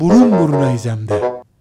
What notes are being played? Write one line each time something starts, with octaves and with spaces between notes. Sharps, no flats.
G#2
G#2
F#2
F#2
G#2
B2